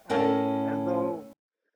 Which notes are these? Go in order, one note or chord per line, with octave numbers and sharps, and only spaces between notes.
A2 C#4 A#4 A5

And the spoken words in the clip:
I, and though